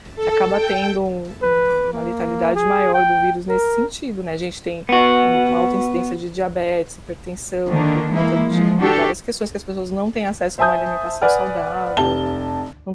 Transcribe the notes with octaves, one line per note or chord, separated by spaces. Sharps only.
A4
G5
B4
A#3
G#4
G5
A#4
B3 F#4
D3 D#3 A#3 D4
E3 G#3 A#3 E4
F3 G#3
D4 F#4 G4 A4
C5 E5 G#5 A5 D#6 G6
B4 D5 F#5 G#5 F6
F1 G4 A5 G7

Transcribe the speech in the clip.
acaba tendo um, um, uma letalidade maior do vírus nesse sentido, né? A gente tem uma alta incidência de diabetes, hipertensão, por conta de, de, várias questões que as pessoas não têm acesso a uma alimentação saudável, né? Não